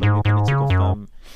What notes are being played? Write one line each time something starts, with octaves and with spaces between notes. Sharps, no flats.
G#2
G#2
C#3
F#2